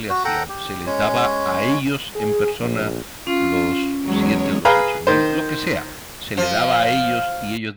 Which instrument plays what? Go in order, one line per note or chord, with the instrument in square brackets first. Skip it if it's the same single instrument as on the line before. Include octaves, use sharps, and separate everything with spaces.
[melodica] F#4
A4 F#5 G5 A#5
G4
G#3 C#4 C#5
[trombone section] G#4
A#1
[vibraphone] C#4 [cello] F4
[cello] E2 F#3 [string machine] G#3 C#5
[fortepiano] G#4 B4 F5 A#5
D#3 C5
[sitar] F3